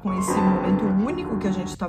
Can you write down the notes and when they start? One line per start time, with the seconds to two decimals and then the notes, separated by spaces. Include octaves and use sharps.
0.07 F#1 C#6
0.18 C6
0.28 F2 D3 F#3 B3 B5
0.37 A5
0.47 F#1 G5
0.66 F2 D3 F#3 B3
0.85 D#2
1.06 D3 F#3
1.25 D#2
1.44 D3 F#3